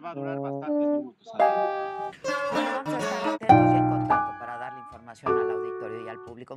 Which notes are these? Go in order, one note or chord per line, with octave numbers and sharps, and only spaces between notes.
C#3
D4
G4 D#5 F5 G#5
C#4 C5
A3 C4 D4
D3
F#3 G#3 C#5
G#3 D#4
B1 F4 D5 G5
G#5 D6 F#6
F#4 A4 D6